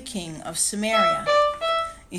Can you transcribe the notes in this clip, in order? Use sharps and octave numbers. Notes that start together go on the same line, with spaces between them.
E5
D5
E5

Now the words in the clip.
king of Samaria. You